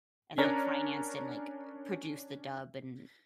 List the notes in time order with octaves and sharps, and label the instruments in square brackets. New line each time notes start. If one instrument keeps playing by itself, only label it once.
[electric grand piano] C#4 D4 A#4 C#5 D5 A#5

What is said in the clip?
and Yep. like financed and like produced the dub and